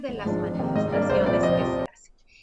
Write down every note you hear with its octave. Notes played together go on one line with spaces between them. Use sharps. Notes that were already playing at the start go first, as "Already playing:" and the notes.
G#1
G#2 F3 G#3 D4
F2
C3 D#3 A#3
G#2 D#5
G3 A#3 D4 D5
C2 C5
A#2 F3 C4 D5
F2 D#5
C3 F3